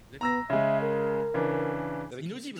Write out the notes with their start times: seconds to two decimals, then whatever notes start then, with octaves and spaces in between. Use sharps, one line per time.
0.21 B3 A#5 E6 A#6
0.50 C#3 G#3 E5
0.81 A#4
1.34 C#3 E3 D4